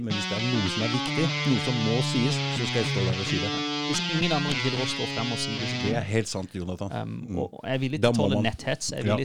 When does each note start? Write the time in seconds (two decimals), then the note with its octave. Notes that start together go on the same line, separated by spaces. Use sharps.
0.11 F#3
0.39 F#3
0.55 D3
0.66 F3
0.80 D3
0.93 C#3
1.07 D3
1.18 C#3
1.28 D3
2.30 C#3
2.57 B2
2.85 C#3
2.98 B2
3.12 B2
3.25 D3
3.94 F3
4.22 F3
4.49 B2
4.76 C#3
5.58 B2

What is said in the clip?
Men hvis det er noe som er viktig, noe som må sies, så skal jeg stå der og si det. Ja. Hvis ingen andre gidder å stå frem og si disse tingene. Det er helt sant, Jonathan. Um, og og jeg er villig til å tåle man- netthets, jeg er Ja.